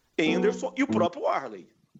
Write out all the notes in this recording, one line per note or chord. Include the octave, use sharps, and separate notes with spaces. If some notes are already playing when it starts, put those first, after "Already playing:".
F#3 B3 A4
A2 A3 E4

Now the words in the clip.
Enderson e o próprio Arley.